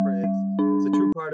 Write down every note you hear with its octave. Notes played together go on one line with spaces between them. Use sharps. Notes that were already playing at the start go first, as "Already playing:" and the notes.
Already playing: G3
G3
D4
D4